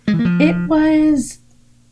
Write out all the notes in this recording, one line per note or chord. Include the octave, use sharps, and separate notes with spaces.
G#3
E3
A#3
F3